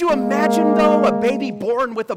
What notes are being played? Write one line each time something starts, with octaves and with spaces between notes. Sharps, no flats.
G#3 A#3